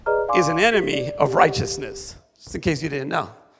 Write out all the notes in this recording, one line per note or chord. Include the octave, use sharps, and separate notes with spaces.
G#4 B4 D5 D#5 A#5 F6
D5 F5 G#5 C6 D6
G4 B6
D5
G4